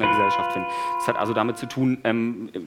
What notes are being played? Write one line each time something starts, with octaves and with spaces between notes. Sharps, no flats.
F4 B4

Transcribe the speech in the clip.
der Gesellschaft finden. Das hat also damit zu tun, ähm,